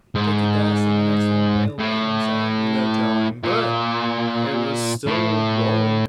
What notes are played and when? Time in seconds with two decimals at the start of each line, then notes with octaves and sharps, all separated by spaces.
0.15 G#2
1.79 A2
3.43 A#2
5.07 A2